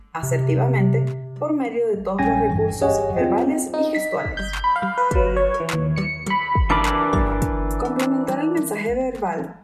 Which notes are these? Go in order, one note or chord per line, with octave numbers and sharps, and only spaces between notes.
C3
A#1 G3 C#4 G5 G#5 A#6
G2 E3
G4 G#4 C#5 D#5 F#5 G#5
C4 F4 G#4 G5
D#4
B6
G6
B5
F5
B4
F#3
C#5
E3
D#2
C#7
B5
E3 D4 A#4 B5 D6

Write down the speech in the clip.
asertivamente por medio de todos los recursos verbales y gestuales. Complementar el mensaje verbal